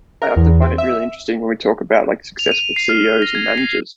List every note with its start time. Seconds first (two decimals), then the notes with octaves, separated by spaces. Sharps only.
0.22 A#4
0.36 E2
0.62 C4
0.78 E5
2.39 F7
2.51 D#7
2.76 C7
2.89 F6
3.22 A#6
3.35 G#6
3.58 C7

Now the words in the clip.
I often find it really interesting when we talk about like successful CEOs and managers